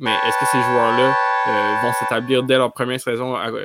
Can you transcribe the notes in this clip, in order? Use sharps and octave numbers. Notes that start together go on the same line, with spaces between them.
B4 C#5 G5 A5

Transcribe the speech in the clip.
Mais est-ce que ces joueurs-là euh, vont s'établir dès leur première saison